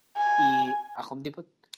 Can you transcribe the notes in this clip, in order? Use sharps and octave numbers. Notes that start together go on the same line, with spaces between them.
G#5